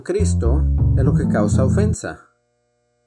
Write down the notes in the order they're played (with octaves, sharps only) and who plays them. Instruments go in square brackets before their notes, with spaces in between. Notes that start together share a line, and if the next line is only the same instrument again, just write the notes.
[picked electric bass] F2
C#2
C#2 F#2 A#2 C#3
A1 D2 D#3 E3
G#2 E3 F#3 A3
F2 A#2 E3 G#3